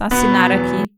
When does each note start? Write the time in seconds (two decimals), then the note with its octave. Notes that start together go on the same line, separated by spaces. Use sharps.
0.11 B2 B3
0.31 F#3
0.52 E2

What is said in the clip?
assinar aqui